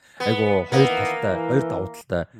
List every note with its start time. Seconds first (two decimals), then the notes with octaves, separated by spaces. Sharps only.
0.20 B3
0.72 D#3 E3 A#3 B3
1.29 E3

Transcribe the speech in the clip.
айгуу хоёр талтай, хоёр давуу талтай